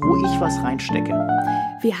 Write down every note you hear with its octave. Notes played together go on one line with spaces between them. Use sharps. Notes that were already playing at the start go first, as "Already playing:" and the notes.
C#2 C3 F3 G#3 C#4 C6
G5
A5
A2 F3 A3 D4 A5
E5
F5
F#5
G5
G#5